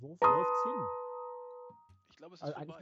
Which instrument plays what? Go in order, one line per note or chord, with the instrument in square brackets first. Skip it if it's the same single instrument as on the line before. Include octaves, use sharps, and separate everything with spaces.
[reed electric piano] B4 A5 C6 [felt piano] A#5 D#6